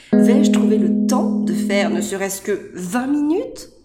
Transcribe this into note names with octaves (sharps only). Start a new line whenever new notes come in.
G#3 B3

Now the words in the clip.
vais-je trouver le temps de faire ne serait-ce que 20 minutes